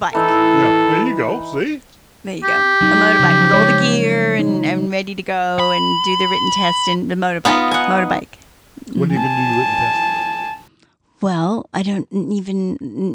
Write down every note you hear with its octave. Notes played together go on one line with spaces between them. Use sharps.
E3 D#4 A4
G4
F#3 D#4
C#3 F3
G#3 C#5
D#4
B5
B3 D#4 F4
F#5 G#5
G#5 A5